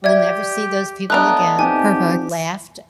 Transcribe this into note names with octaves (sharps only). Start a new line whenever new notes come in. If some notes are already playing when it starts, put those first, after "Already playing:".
G4 D5 E5 G#6
A3 B3 D4 D#5 A#5 F#6
C4 D#4 G4 G#5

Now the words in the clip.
We'll never see those people again. Perfect. Laughed